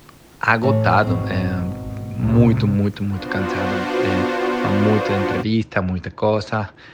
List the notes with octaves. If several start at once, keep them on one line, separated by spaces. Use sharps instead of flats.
A2 E3
G#1 B2 C4
C#2 A2 C3
B3 D4 F4 F#4 C5